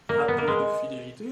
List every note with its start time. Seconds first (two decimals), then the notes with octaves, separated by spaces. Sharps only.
0.09 A#3
0.28 B3
0.38 A#3
0.48 G#3